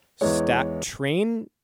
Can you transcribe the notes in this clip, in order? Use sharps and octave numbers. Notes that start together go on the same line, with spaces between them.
E2 E3 G#3 C#5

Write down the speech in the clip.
stack train